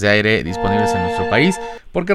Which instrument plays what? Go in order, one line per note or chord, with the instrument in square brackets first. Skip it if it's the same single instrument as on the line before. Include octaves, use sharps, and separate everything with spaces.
[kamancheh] A#3 A5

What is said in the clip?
de aire disponibles en nuestro país, porque